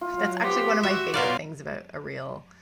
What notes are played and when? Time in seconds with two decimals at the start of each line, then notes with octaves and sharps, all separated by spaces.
0.01 F4
0.18 F#3
0.42 F3 B3 G4 F#5 C6 D6
0.83 F#4 E5
1.14 B2 D#4 F4 F#4 C#5 D5